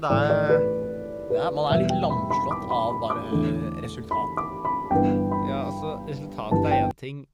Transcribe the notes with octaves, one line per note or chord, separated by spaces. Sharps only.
A1 A2 A3 D5
D5
B4
B4
E2 B2 G3 B3 E5
G5
B5
B5
D6
B5
B5
D6
E2 D3 A3
B5
D6
B5
G1 G2 E3 B3 G5
B5
G1 G2 E3 G3 B3 A5
G5